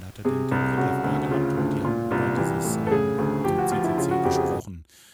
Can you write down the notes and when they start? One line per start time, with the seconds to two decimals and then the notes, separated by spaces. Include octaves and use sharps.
0.25 C3 G#4
0.51 C2
0.77 C#3 F#4
1.04 D2
1.31 C#3 F4
1.57 D2
1.84 A#2 F4
2.11 C2 F4
2.37 E3 G4
2.65 A2
2.87 A4
2.90 C#3 G#4
3.18 D2
3.44 F3 G4
3.58 F#4
3.72 F3 F4
3.84 E4
3.97 C#3 F4
4.11 F#4
4.24 F2 G4
4.37 G#4